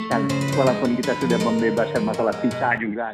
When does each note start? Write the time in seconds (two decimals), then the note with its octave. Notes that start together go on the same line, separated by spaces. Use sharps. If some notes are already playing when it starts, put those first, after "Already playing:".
Already playing: A3
0.11 C#3
0.29 C#3 C5
0.41 B4
0.48 E3 C5
0.67 G#3
0.85 D3
1.03 D3 B4
1.21 F3
1.30 A4
1.40 G#3 A#4
1.59 D3
1.77 D3
1.95 F3
2.14 B2
2.32 G#3
2.51 B2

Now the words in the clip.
sekali. Walaupun kita sudah membebaskan masalah visa juga